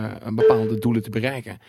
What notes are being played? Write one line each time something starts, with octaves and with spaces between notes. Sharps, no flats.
A4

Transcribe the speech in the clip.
een bepaalde doelen te bereiken.